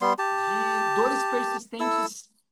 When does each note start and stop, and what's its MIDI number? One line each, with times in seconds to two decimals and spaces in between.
0.01 0.13 55
0.01 0.13 59
0.01 0.13 84
0.19 1.57 67
0.19 1.57 81
1.80 2.06 64
1.80 2.06 69
1.80 2.06 88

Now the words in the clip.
de dores persistentes